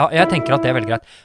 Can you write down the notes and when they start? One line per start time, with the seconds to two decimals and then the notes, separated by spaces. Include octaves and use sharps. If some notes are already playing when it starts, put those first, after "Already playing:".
0.19 E4